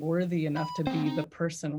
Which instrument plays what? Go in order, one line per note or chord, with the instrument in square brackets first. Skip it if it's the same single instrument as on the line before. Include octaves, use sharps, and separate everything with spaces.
[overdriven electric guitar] B5
[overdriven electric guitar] A#3 C5 [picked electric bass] C4
[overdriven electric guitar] D#4